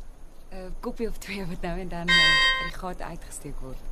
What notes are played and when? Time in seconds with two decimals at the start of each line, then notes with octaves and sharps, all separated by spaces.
2.09 C5 G6 A#6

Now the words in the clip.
'n Koppie of twee wat nou en dan uh, by die gat uitgesteek word.